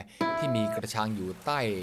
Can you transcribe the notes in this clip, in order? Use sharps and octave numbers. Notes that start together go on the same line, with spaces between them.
E4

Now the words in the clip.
ที่มีกระชังอยู่ใต้